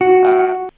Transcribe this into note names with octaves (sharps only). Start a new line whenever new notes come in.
F#4